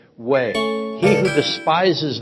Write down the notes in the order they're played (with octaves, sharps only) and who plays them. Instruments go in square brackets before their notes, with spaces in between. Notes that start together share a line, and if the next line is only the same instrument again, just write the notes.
[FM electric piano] A6 C7
[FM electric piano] A3 C#4 [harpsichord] C#6
[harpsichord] C#2 A2 A4 [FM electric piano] D5 F5
[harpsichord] E4 G5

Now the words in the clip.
way. He who despises